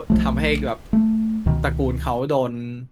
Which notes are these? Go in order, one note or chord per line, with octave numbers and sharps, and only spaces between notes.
B1 F3 A3
A3
C#2 B2 D#3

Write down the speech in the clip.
ทำให้แบบตระกูลเขาโดน